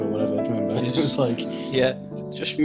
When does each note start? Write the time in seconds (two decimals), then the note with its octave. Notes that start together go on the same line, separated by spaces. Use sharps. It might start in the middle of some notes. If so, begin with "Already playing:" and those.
Already playing: C3 E3 A3 E4
0.19 C3 D4 D5
0.38 E4 E5
0.57 E3 A3 D4 D5
0.76 B3 B4
0.95 C3 A3 A4
1.21 F#3 F#4
1.35 E3 A3 D4
1.47 E3 E4
1.73 G2 D3 D4
2.11 D3 F#3 A3 D4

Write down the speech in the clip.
or whatever. Do you remember? It was like, Yeah, just Who